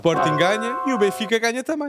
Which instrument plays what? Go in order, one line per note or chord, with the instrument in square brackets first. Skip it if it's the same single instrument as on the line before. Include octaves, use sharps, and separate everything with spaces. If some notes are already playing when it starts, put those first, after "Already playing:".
[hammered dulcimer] F#4 C5 E5 F#5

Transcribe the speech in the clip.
Sporting Ah, ganha e o Benfica ganha também.